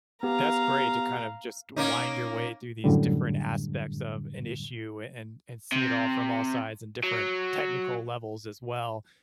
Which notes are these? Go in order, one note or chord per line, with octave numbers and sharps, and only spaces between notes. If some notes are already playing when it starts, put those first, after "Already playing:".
B3 G4 F5 A#5
A#3 C#4 D#4
F#2 A2 D3 G3
C3
F#3